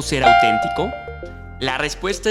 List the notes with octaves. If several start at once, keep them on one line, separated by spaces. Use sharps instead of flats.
F5 G5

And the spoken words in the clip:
ser auténtico? La respuesta